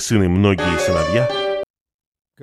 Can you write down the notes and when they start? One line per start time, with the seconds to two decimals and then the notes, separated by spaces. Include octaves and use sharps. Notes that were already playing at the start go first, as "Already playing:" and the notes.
0.58 D4 F#4 G#4
0.80 C#5
0.96 D5
1.29 G4